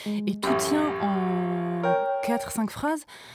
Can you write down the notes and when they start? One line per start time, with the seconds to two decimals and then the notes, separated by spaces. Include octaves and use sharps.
0.06 G#3
0.43 A1 F#2 G4
1.83 A#4 C#5 G5